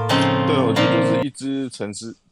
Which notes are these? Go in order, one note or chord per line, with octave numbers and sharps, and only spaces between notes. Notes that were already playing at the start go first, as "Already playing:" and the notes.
Already playing: A2 A#3 F4
C#3 F3 C4 D#4
A#2 F3 A#3